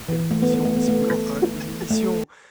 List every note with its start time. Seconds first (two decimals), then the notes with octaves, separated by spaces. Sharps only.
0.09 E3
0.19 E3
0.31 A3
0.42 B3
0.54 B3
0.65 A3
0.77 B3
0.88 A3
1.91 A3